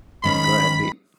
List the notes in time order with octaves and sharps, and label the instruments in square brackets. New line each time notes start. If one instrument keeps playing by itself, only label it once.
[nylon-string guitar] G#2 D#3 C#4 [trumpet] B5